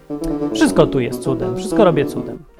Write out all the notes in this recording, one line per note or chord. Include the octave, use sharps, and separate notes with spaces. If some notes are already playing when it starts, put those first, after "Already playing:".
D3
E3
D3
D3
A2
F#2
A2
F#2
B2
E3
F#3
E3
B2
D3
B2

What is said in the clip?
Wszystko tu jest cudem, wszystko robię cudem.